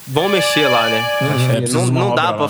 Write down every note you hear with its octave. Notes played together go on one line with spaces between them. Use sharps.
D5 G#5